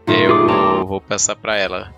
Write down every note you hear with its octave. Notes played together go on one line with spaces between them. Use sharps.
A#2 D#3 A3
F4 G#4 D6
C4 C#5 A5 A#5 D6